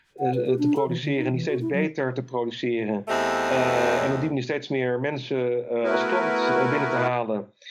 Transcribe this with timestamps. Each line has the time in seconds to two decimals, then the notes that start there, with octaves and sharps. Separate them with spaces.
0.19 F#5
0.34 B4
0.46 G4
0.59 D4
0.76 A4
0.88 E3
1.02 D3
1.17 D#4
1.32 E3
1.48 F#4
1.61 E4
1.73 F#3
3.08 E2 A3 C4 G4 D#5
5.83 A3 B3 E4 F#4 A#4 B4